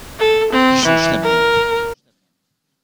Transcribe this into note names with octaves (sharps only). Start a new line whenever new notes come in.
A4
C4
E3
A#4